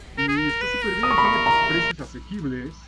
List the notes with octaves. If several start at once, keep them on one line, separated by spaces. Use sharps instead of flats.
A#4
G#4
A#4
B4
A#4
D#6
C#6
B5
C#6
A#5